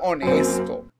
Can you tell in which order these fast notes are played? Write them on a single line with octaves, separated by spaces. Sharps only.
F#2 C4 A#3